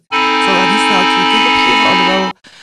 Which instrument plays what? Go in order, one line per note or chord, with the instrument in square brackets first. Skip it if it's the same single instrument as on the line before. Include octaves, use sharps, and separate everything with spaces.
[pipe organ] C4 D#4 A4 G#5 B5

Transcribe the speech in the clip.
ik zal daar niet snel kritiek op geven, alhoewel